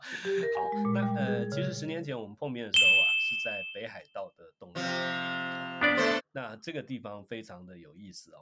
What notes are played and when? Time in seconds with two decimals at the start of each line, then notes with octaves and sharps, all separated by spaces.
0.25 G4
0.43 A#4
0.55 G#5
0.72 G#3
0.85 A#2
1.03 G3
1.27 G#4
1.52 C#3
2.74 E7 G7
4.75 C3 F3
5.81 B3 D4 D5
5.97 A3 A4 C5